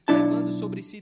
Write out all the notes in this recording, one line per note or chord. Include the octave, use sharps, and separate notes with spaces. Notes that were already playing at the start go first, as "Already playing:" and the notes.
B1 D4 E4 A5